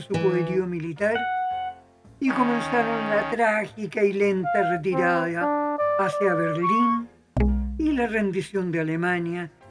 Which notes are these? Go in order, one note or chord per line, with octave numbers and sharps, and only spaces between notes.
E3
F#5
D#3 C#4
F5
C4
D4
D5
D5
C#6
B1 G#3